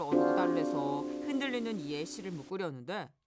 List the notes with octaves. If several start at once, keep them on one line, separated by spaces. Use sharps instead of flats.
C4 D4 F4 F#4 G#4 C5